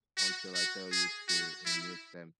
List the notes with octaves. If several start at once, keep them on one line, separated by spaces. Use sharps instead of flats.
F#4
F#4
G#4
F#4
E4